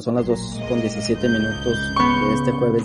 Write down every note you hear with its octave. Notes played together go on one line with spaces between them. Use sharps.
A#2 F#3
G#3 A#3 D#5
C#2 G#2 G6
C#3 B3 C#6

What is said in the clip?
son las 2 con 17 minutos de este jueves